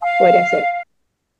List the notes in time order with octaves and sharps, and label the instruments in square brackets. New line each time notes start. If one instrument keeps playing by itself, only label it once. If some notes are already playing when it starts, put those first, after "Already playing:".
[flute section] F5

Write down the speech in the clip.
podría ser.